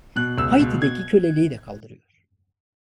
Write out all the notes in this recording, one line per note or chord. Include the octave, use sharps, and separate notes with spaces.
B2 F#6
C#2 E6
B2
G#6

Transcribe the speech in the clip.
Haiti'deki köleliği de kaldırıyor.